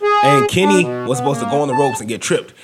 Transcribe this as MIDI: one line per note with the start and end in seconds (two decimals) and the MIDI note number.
0.03 0.46 68
0.62 0.79 62
0.80 1.06 47
1.12 1.27 59
1.31 1.57 58
1.72 1.96 81